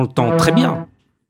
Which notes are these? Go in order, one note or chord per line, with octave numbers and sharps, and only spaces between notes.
E3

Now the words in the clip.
le temps, très bien.